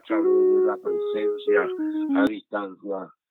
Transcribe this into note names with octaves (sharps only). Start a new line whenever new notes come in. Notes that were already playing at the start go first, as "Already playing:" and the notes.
E4
F#4
G#4
G#4
F#4
D#4
D#4
C#4